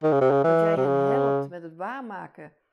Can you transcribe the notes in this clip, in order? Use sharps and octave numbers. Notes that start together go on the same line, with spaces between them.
D#3
C#3
C3
C#3
E3
C3
C#3